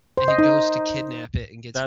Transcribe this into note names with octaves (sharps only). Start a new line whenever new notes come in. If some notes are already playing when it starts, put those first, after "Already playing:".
C5
D#5
D#4